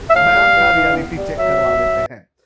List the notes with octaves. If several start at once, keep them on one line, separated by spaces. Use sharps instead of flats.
E5
A2 F5
G3
E3
E3
B3
G3
F#3 E5
F#3
F#3